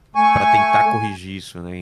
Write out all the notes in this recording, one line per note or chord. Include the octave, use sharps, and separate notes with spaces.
A3 G#5 C#6